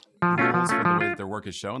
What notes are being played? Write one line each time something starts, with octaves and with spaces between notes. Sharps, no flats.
F3
A3 C#4 F4
F3
A3 C#4 F4
F3
F4